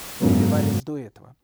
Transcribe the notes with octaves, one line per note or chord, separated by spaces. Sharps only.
G#1 F#2 C#3 F#3 B3